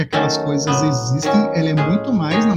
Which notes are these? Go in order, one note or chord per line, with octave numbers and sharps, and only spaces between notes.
D#3 F#3 A3 C#4
A2 F#3 B3
D#3 F#3 C#4
A2 G#3 C#4 G#4
D#3 G#3 D#4 G#4 C#5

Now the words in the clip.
aquelas coisas existem. Ela é muito mais, na